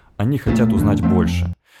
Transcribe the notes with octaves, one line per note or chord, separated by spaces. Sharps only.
B1 A#2 D3 A3
E2 A2 D3
F3 A3 C4
F2